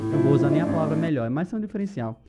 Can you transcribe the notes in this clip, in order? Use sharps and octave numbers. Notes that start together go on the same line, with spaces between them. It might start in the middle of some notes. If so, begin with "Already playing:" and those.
Already playing: A2
F3 E4
A1
D4
A1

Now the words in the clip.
Eu vou usar nem a palavra melhor, é mais um diferencial.